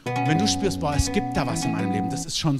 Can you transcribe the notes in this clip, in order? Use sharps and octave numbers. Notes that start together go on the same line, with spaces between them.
B2 B3
C#4
B3
G#2
F#2
F#2
E2
F#2 C#4
B3
B2
C#3 C#4
E3 B3
E3 C#4
F#3 B3
E3